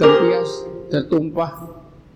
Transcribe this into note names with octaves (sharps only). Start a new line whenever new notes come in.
G4 G#4 A#4 C5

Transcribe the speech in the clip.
tempias tertumpah